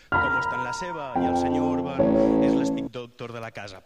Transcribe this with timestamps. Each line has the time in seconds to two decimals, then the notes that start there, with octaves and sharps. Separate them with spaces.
0.12 A#5 B5 F6
1.15 F2 G5
1.99 A1 C#5